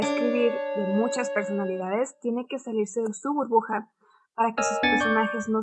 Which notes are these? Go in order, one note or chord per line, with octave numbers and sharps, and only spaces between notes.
D4 C#5
A#4 C#5 D#5 G#5 E6 F6
B3 D4 G#5 A6 C#7
D5 C#6 G6